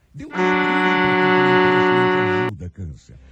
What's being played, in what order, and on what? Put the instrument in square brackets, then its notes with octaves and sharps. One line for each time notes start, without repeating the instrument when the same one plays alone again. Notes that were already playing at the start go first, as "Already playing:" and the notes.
[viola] F#3 D4